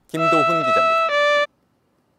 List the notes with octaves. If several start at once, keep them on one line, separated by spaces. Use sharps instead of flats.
E5
E5
D5